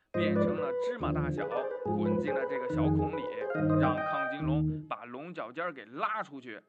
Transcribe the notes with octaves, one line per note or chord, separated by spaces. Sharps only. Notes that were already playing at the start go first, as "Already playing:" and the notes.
G#2 F3 C5 D#5
B4 D5
B4
D#2 D3 F3
G#4
B4
D5
G#4 C5
B4
G#2 F3 G#4
B4
G#4 C5
B4
B4
F2 D#3 B4
G#4
G#4
B4
B4
G#4 C5
F5
G2 D#3 C5 D#5
C5 D#5
D#5 G5
D#5 G5
D#2 D#3